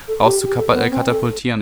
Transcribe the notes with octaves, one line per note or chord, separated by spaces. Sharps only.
A4
G4
G4
A4
B3
C4
A4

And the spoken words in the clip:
raus zu äh, katapultieren.